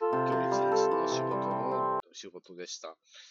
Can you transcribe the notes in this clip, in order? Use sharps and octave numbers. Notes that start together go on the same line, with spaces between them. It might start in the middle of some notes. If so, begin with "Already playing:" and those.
Already playing: F4 A4
C3
C3
G3
A4
E3
C3
G3
C3
C4